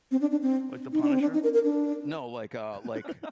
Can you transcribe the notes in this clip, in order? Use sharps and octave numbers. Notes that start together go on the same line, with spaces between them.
C4
D4
D4
C4
D#4
D4
C4
D4
D#4
A#4
A#4
D4